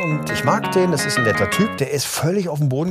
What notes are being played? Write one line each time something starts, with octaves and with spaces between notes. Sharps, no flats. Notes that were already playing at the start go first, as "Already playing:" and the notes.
Already playing: C5
D#2
G#3
C#2
F#3
F2
G#3
D#2 D#5
G#3
F#2 C#5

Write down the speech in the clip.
Und ich mag den, das ist ein netter Typ, der ist völlig auf dem Boden